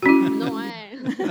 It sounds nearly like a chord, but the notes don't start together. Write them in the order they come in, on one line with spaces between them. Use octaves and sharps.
F#4 C#4 E4